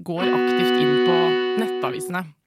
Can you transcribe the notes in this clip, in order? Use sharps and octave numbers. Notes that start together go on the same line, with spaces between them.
B3 F#4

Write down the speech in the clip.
går aktivt inn på nettavisene.